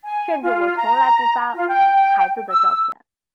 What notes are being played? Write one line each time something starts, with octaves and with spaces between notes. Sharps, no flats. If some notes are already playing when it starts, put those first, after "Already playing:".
G#5
F4
A#5
F4
G5
E6